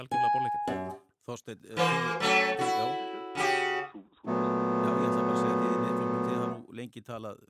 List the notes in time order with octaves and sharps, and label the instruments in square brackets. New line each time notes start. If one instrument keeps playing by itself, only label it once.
[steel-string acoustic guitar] G#5
F#2
[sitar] E3 A#3 C5
F#3 A3 C#4
E4 F#4
C#3 F#4 G4
[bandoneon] A#2 F#3 A3 B3